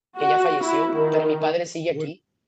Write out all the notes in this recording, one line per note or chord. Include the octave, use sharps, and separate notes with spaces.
F#4
E4
D#3